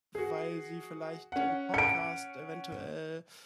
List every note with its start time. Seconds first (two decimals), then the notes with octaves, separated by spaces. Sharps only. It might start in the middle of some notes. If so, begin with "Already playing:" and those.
0.15 F#4 G#4
1.32 C#4 F#5
1.74 C#7 D7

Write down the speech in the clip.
weil sie vielleicht im Podcast eventuell